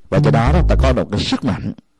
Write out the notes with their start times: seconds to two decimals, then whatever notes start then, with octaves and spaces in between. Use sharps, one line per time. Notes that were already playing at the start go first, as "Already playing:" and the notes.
0.16 D3
0.46 C#2
0.61 G#1
0.79 C#2